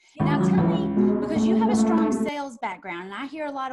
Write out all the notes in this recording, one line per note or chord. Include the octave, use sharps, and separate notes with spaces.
C#2 D#3
F#3
C#2 E3
B2 G#3
C#2 A3
B3
C#2 A3
A3